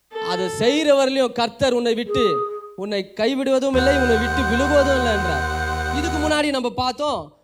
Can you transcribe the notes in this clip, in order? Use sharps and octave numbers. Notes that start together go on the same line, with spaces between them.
A4
G#4
D#2 C5 F#5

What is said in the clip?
அதை செய்கிறவர்களையும் கர்த்தர் உன்னை விட்டு உன்னை கைவிடுவதும் இல்லை உன்னை விட்டு விழுகுவதும் இல்லை என்றார். இதுக்கு முன்னாடி நம்ம பார்த்தோம்